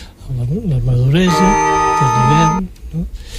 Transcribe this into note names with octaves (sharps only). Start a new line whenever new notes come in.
D#3 G4 A4 A#4 D#6
G#3 A3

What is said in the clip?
la, la maduresa, tens l'hivern, no?